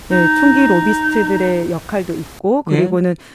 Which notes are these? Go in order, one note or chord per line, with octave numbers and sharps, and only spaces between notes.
D#4